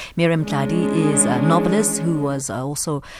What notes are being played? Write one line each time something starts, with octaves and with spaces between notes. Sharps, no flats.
D#3 E3 G#3 C#4 D4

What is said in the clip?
Miriam Tlali is a novelist who was also